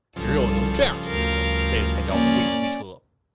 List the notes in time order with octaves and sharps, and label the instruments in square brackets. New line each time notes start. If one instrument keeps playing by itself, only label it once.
[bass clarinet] C2 [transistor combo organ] G2 C#3 F3 [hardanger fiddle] A4
[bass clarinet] D2 [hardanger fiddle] A#4 F5
[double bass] A#3 [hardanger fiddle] C#4 D5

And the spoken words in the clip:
只有能这样推车，这个才叫会推车。